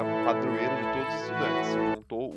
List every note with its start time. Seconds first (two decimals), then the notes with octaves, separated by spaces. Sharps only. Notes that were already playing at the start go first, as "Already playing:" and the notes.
Already playing: A2 E3 E4 A4
0.34 E4 A4
1.20 A2 E3 F#4 B4
1.64 A4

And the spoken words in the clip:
a padroeira de todos os estudantes. Juntou